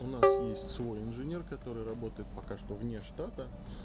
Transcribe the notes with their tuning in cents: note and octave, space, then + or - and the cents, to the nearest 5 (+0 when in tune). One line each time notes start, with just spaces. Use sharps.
G4 +0 C#5 +5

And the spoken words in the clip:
У нас есть свой инженер, который работает пока что вне штата,